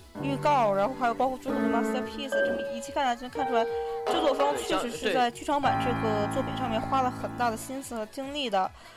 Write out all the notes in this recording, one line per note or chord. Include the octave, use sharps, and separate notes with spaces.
G2 D3
A3 C#4 A#4 D#6
C#5
A#4 G5
G#3 B3 C#4
G#4
A1 G5